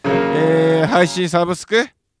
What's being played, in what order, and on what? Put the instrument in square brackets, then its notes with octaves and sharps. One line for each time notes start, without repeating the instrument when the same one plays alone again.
[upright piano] C#3 F#3 A#3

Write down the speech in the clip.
えー配信サブスク、